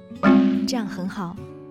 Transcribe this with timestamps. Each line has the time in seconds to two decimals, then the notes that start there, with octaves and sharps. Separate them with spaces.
0.23 G3 G#3 C4 F4